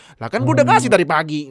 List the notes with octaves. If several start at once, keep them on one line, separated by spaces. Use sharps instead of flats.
B2